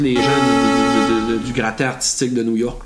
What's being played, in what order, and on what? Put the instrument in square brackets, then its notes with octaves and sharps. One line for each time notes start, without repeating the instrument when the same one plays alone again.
[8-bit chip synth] C#4 A4